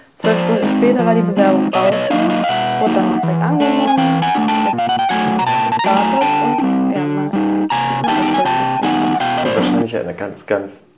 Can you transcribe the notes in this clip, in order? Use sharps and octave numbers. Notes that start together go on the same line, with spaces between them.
F3 C5 D5
G#3 C4 D#4
F3
G#3 C4 D#4
B2 C#5 D#5
E5
C#5 D#5
F#3 A#3 D#4 D#5 F5
D#5 F5
F5
B2 E5 F#5
F#3 A#3 D#4
E3
A3 D4
G#5
E3 F5 G5
F#5 G#5
A3 D4
G5 A5
A#2
F5
F#5
G5
F#3 A3 F#5 G#5
A#5
A#2 G5 A5
A5
A#5
F#3 A3 G5 A5
G#5 A#5
D3 G5 A5
D#4
G3 C4
D3
G3 C4 D#4
C3 G#5 A#5
G#5
D#3 G3 B3 D#4 G5 A5
G5
G#5
C3 G5 A5
D#3 G3 B3 D#4 F#5 G#5
B2 F5 G5
D#5
C5 D5
F#3 B3 D4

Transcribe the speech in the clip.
zwölf Stunden später war die Bewerbung draußen, wurde dann auch direkt angenommen, direkt Super. gestartet und ja, mal eine Ausbildung noch gemacht. Und wahrscheinlich eine ganz, ganz